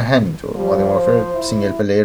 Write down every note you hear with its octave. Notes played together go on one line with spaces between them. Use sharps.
F3 G3
C5
E4